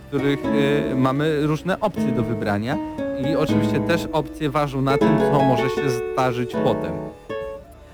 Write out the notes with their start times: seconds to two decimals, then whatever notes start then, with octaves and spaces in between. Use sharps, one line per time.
0.18 D#4 F#4
0.43 D#3 A3 C#4 E4
1.96 D#3 A3
2.72 D#4
2.98 C#4
3.23 C#4
3.49 A2 G#3 B3 D#4
4.90 A4
5.01 C#3 F#3 A3 E4 G#4
5.20 G#4 B4
5.39 E5 G#5
5.58 F#4 A4
5.77 F#4 A4
6.53 D#3 F#3 A3 G#4 B4
7.29 A4 C#5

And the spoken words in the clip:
których e, mamy różne opcje do wybrania i oczywiście też opcje ważą na tym, co może się zdarzyć potem. E,